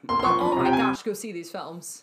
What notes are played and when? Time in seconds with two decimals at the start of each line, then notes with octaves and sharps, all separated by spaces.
0.09 A#3 C6
0.20 C6
0.24 F3 C#6
0.41 F3 B5
0.52 A#5
0.57 C3
0.66 G5
0.73 G#5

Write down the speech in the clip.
But oh my gosh, go see these films.